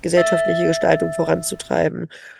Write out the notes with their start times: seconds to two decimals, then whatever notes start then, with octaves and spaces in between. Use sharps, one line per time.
0.17 E5 E6 A6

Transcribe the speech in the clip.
gesellschaftliche Gestaltung voranzutreiben.